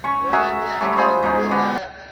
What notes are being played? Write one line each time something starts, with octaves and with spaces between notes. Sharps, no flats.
C#4 C#6
F#4 G#4 A#4 E5
G3 A3 C#4
F4 G#4 C5 D#5
G#2 B2 C#4 D#4
D3 B3 D5